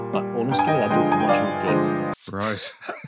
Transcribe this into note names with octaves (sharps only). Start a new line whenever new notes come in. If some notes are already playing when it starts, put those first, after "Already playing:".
Already playing: A#2 G3
G3
G2 G5
G#5
D#5 G5
D3 F3 G#3 D#5 G5
G#5
G5
G2 D5 F5
D3 F3 G#3 C5 D#5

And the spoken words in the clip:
But honestly, I don't have much hope, John. Right.